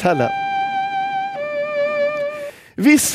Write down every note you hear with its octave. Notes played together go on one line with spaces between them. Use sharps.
G5
D5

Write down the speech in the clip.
heller. Hvis